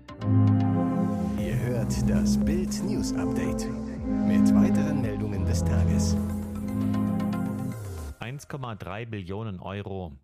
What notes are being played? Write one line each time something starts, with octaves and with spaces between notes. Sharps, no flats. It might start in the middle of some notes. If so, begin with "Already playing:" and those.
G#2 F3 G#3 C4
C2 B2 G#3
B2 A3 C4
G#2 G#3 C4
F2 E3 G#3
G#2 F3 G#3 C4